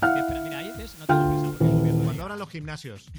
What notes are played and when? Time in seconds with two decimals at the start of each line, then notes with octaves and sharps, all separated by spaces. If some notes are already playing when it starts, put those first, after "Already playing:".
0.02 E4 F5 F#5 F6
1.09 D2 F4 G5 F6
1.60 D#1 E3